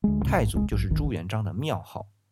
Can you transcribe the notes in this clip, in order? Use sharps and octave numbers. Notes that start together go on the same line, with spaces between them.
D2 G#3
C#2 G#2 C3
A1
D#1 C2 A2 G#3
A#1
D1 G#1 D#3